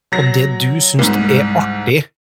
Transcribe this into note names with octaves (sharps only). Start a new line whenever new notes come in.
F#3 A#6
C2 G#2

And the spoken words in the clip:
Og det du syns er artig